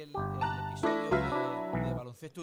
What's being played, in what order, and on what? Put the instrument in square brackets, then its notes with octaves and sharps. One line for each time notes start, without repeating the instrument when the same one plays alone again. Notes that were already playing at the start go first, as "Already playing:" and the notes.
[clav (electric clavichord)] G1 G4
[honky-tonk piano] A5 A#5 F#6
[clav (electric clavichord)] A3 D4 [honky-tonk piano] E4 A#6
[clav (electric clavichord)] C#2 F4 F5 [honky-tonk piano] F#3 B4 E5
[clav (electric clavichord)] D4 E4
B1 E3